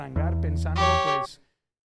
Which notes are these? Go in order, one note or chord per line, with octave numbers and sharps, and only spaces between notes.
E2
G4 C#5